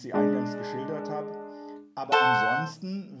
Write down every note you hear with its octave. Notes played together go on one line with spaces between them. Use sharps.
G#3 D4
A4 C5 F#5